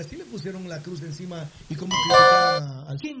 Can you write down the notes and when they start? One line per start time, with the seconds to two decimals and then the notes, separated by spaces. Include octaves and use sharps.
1.91 B5 C6
2.10 C5 D5 F#5